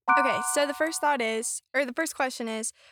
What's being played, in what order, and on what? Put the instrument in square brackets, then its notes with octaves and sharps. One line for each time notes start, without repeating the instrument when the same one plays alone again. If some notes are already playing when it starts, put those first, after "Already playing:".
[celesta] F#5 A#5 C6 D6 F#6 D7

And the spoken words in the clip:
Okay, so the first thought is, or the first question is,